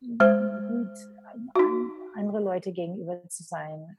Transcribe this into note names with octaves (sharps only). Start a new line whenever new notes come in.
G#3 C5
D#4 F#4